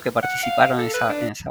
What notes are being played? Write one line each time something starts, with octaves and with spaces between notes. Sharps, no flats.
F#5
F5
A4
B4
D4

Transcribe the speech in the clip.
que participaron en esa, en esa